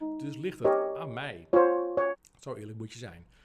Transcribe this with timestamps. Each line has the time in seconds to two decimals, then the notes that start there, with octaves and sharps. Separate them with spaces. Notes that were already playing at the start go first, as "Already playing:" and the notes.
Already playing: D#4
0.65 G4 A#4 C#5 D#5
1.53 F4 C5 C#5
1.97 C#5